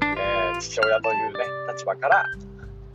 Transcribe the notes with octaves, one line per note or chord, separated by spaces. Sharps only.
D4
F4
F6
A5
D5
G6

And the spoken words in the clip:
えー、父親というね、立場から、